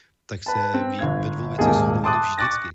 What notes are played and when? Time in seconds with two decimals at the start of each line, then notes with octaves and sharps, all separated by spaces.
0.46 B4 A5
0.74 C4
0.99 G1 F5 G#6
1.58 D#1 G#2 A#3 D#4 G#4 A5
2.04 A5 C6 D6 D#6 F#6 A6
2.38 C#6 D6 F#6 A6 A#6